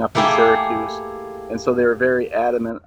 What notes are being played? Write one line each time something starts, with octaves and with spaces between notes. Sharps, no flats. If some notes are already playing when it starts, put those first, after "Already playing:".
A3 A#3 E4 G4 G#4 G5